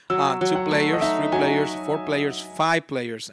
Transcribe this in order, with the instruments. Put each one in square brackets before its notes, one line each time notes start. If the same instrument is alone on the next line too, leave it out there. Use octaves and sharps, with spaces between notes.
[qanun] F#3 [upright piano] E6
[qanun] F#3
[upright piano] F#5
[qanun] A3
[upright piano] D#5
[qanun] D#4 [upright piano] E5
[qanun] F#3 [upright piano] G#5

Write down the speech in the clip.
Uh, two players, three players, four players, five players.